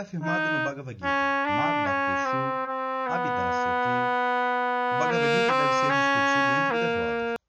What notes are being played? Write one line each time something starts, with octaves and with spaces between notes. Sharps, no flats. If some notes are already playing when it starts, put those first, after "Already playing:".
D#4
C#4
D4
C#4
C4
C4
B3
A#3
C4
C#4
A#3